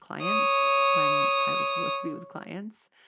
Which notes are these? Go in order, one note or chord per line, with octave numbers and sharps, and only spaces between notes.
C#5 D#6